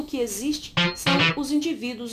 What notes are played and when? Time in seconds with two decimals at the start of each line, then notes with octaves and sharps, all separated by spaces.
0.78 F3
1.07 F3
1.20 E3